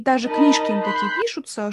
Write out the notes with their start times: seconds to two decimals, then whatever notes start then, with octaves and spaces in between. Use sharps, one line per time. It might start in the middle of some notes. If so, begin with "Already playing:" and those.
0.25 D#4 A#4 D#5 A5 B5
0.83 B5 C6 F#6 G6 B6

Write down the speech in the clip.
даже книжки им такие пишутся,